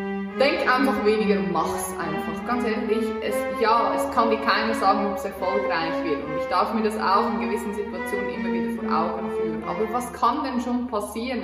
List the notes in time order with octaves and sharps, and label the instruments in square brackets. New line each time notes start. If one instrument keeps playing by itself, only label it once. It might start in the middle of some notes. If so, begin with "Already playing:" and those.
Already playing: [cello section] G3 G4
G#3 G#4
G#3 G#4
G3 G4
F#3 F#4
G3 G4
G#3 G#4
A3 A4
C4 C5
C#4 C#5
C#4 C#5
C4 C5
C#4 C#5
C4 C5
A3 A4
A#3 A#4
B3 B4
A#3 A#4
A3 A4
A3 A4
F3 F4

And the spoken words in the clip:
Denk einfach weniger mach's einfach. Ganz ehrlich, es, ja, es kann dir keiner sagen, ob es erfolgreich wird. Und ich darf mir das auch in gewissen Situationen immer wieder vor Augen führen. Aber was kann denn schon passieren?